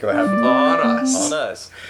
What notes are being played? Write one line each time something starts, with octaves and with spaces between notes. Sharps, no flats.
D4 D5
G3
A#3
C4
A#3
C4
D4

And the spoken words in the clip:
Go have on us. on us.